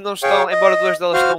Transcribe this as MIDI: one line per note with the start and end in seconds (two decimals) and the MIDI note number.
0.23 0.43 68
0.23 0.43 73
0.23 0.43 77
0.23 0.43 79
0.23 0.43 85
0.52 0.94 75
1.14 1.32 66
1.14 1.32 72
1.14 1.32 77
1.14 1.32 89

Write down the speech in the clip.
não estão, embora duas delas estão